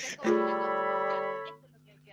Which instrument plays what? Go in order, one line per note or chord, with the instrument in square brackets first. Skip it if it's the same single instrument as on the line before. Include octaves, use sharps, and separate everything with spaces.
[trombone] G3 [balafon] A3 F4 G#4 [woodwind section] A4 C#5 B5